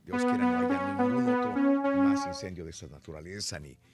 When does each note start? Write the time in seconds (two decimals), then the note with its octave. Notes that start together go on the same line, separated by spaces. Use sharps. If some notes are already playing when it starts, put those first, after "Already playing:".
0.12 B3
0.41 B3
0.69 C#4
0.99 B3
1.27 B3
1.55 C#4
1.84 C#4